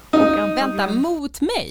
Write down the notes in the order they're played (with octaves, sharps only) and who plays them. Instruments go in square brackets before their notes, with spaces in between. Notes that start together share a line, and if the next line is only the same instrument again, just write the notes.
[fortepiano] D#4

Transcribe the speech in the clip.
Och antagligen, Vänta, mot mig?